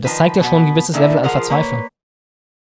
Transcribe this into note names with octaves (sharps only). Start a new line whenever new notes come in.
D#3 F3 B4
B2 B3
A#2 D3 E4
F3 F4 G#4 A#4 F#5
A#3 B4 C#5